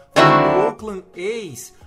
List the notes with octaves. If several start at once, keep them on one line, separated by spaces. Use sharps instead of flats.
D3 D#3 C4 D4 E4 F#4